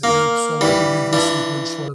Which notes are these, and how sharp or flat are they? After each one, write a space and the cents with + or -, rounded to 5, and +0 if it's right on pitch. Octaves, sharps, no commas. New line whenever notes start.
A#3 +0 F5 +10
E3 +0 G3 +0 F4 +45
E3 +0 D4 +10 F4 -35